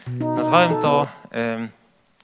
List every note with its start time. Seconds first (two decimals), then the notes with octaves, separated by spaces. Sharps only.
0.07 B2
0.21 D#4
0.38 D#4
0.71 A4
0.85 B3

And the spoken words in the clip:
nazwałem to